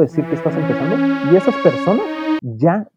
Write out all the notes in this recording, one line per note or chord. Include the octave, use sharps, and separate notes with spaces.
E3
C#4
C#5
D#4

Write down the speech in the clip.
decir que estás empezando y esas personas ya